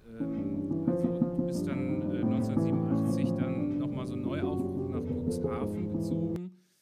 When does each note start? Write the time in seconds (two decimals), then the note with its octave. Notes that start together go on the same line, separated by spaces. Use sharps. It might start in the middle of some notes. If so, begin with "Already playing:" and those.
0.20 E3 C#4
0.37 G2
0.54 G2
0.71 E3
0.87 F3
1.04 F3
1.21 F3
1.39 F3
1.55 G2
1.72 G2
1.88 D#3
2.05 G2
2.23 A2 C4
2.40 A2
2.57 E3
2.73 E3
2.90 A2 C#4
3.07 F3
3.24 F3
3.41 F3
3.58 G2 D4
3.74 D3
3.92 G2
4.08 G2
4.25 F#2 F4
4.42 F#2 F#4
4.59 F#2 G4
4.76 F#2 G4
4.93 E2 A4
5.09 E2 A#4
5.26 F3 A4
5.44 F3 G#4
5.61 G#2 G#4
5.77 G#2
5.94 E3
6.11 E3